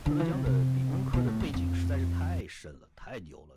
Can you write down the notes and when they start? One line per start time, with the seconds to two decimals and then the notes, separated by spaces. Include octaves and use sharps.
0.06 D3
0.20 E3
0.32 C3
0.46 C3
1.13 B2
1.27 A2
1.40 F2
1.54 F2